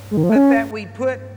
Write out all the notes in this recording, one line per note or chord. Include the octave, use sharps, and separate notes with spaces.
G#3
D#3
F3
A3
C#4